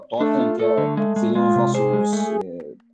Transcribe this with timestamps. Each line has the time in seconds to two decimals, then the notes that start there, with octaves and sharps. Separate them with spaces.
0.20 A3 D4
0.40 F4
0.59 A3 A4
0.78 D3
0.97 G#3 A3
1.16 G#3
1.35 G#3 F4
1.55 C3
1.75 G#4 C5
1.93 G#3
2.13 A3